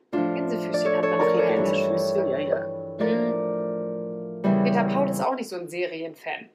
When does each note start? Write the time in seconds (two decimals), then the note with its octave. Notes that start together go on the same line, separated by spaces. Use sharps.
0.12 A2 F3 D4 F4
0.74 D5
0.85 A4 C#5
1.03 A4 C#5
1.20 A#4 D5
1.38 A4 C#5
1.56 G2 E3 G3
2.99 A2 F3 A#4 D5
4.44 E2 C#3 E3 G3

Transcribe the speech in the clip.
Gänsefüßchen hat man Okay, früher in der Schule Gänsefüßchen, gesagt. ja, ja. Mm. Peter Paul ist auch nicht so ein Serienfan.